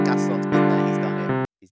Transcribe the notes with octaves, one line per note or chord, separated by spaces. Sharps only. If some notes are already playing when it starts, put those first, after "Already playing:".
Already playing: D3 G3 D4 F4
D3 G3 D4 F4
C3